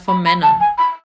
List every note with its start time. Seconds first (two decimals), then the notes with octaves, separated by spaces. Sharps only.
0.08 B5
0.26 B5
0.43 A5
0.60 G#5
0.78 B5